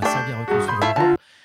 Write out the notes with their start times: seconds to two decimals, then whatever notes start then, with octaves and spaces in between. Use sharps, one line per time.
0.02 A3 D4 G4 A4
0.17 G6
0.48 G2 F#4 G#4
0.68 B5 C6 G6
0.82 A3 E4 F4 E5
0.96 D3 F4 A5 A#5